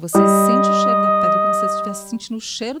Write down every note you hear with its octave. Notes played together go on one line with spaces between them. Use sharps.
G3 D#5